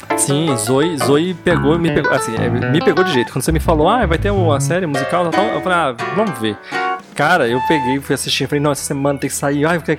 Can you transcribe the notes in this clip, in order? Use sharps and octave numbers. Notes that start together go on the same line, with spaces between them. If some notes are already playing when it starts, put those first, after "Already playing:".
D4 E4 F4 A4
F#3
G#4 C#5 E5
F5
A4
A1 F4 F#4 D5 D#5 F#5
C#2
D3
B4
A4
A1
B2
C4
F#4
A5
C2
A#1
D4
C#2
G#1
A2
C#3
G4 C5 C#5 D#5 F5
D#4 E4 G#4 D5 D#5 F#5
B2 G3 A3 F4 F#4
C4
C#4 F4 F#4 A#4 F#5
F#3
A5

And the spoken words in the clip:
Sim, Zoe, Zoe pegou, me pegou, assim, é, me pegou de jeito. Quando você me falou, ah, vai ter uma série musical, tal, eu falei, ah, vamos ver. Cara, eu peguei, fui assistir, falei, não, essa semana tem que sair, ah, eu quero